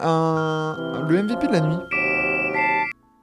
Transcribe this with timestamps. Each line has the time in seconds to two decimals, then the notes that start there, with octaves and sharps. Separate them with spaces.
0.37 F6
0.75 C3 E3
1.27 F#2 F3 F4
1.91 D#2 C3 F#3 D6 B6 D7 E7
2.54 A5 B6 C7 E7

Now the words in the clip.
Un, le MVP de la nuit?